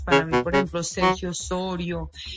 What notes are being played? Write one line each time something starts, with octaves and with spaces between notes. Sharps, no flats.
C#3
B2
C#3
F#3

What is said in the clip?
Para mí, por ejemplo, Sergio Osorio